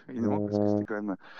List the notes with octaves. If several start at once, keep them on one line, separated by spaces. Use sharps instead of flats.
G#2
G#2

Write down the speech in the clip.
Il nous manque parce que c'était quand même